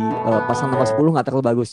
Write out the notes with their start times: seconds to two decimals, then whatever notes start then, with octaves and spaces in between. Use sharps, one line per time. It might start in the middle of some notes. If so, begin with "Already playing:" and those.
Already playing: A3
0.11 B2
0.31 B3
0.53 B3
0.73 A2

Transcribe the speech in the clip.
uh, pasang nomor 10 nggak terlalu bagus.